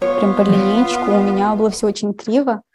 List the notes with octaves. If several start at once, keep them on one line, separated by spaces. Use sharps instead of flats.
B3 F4 C#5